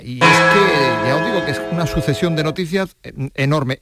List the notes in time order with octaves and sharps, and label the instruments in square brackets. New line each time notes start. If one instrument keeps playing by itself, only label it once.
[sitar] G#2 E3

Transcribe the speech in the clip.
Y es que, ya os digo que es una sucesión de noticias eh, enorme.